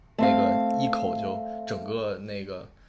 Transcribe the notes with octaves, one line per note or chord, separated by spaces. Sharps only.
A3 C4 F5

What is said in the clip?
那个一口就整个那个